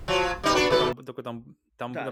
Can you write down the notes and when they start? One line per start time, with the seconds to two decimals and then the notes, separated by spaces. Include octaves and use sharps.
0.08 F3 F#3
0.43 G3 D#4
0.55 B3 D4 F#4
0.70 D#2 A4 B4